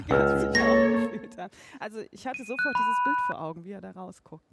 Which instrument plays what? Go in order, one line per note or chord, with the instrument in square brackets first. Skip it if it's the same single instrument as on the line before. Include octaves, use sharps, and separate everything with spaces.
[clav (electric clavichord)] C#2 [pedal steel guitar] F#5 E6 F6
[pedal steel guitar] A#3 [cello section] A4 C#5 [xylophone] A#6
[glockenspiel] D#7
F#6
B5
F#6